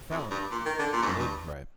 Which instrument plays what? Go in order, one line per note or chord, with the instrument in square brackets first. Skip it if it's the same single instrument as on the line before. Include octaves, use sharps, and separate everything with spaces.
[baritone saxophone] F2
G2
A#2
D#3
D3
A#2
G2
G#2
G2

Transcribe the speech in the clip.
felony It- Mhm, right.